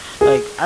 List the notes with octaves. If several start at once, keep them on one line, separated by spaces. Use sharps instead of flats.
G#4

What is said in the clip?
like, I